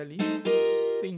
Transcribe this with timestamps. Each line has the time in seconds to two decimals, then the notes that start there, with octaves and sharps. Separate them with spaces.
0.19 G#3 A3 D#4 C5 D#5
0.45 F4 G4 A#4 D#5